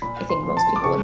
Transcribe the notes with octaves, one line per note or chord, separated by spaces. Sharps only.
A#2 B5
C6
F3
A5
D6
C#3 C#6